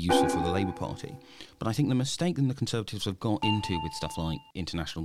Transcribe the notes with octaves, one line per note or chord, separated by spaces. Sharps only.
C4 C#4 F4 B4 G5 G#5
A5 F7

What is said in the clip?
useful for the Labour Party. But I think the mistake that the Conservatives have got into with stuff like international